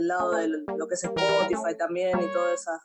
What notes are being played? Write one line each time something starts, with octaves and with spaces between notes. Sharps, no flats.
A3 C#4
A3 C#4
G3 A#3
G3 A#3
E3 G3 A#4
E3 G3
G3 A#3
A3 C#4
G3 A#3 C#5